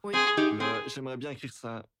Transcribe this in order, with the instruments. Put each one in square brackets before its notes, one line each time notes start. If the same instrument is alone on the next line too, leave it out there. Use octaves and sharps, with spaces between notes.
[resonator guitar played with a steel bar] C4 [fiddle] G#4
[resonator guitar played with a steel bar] D#4 G4
[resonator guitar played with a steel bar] C4 [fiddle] G#4